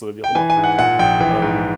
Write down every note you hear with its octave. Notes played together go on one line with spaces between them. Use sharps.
G5
E3 G#5
G#5
G#2
F#5
A#2 F#5
A#1 G5
E3 G5
G#2